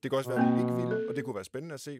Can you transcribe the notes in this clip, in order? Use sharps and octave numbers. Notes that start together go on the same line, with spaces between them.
B2
A#3 C4 G5
A4